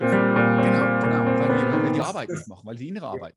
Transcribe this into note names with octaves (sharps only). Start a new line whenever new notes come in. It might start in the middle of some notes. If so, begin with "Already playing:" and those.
Already playing: A#2 C4
G3
A#2
C4
A#2
A#2
C4
B3
D#3